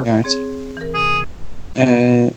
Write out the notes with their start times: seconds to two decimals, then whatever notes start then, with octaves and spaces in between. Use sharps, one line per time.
0.24 C4 G#4 C#5
0.77 E3 A#4
0.94 C3 G#4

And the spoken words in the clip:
gerçi. Ee,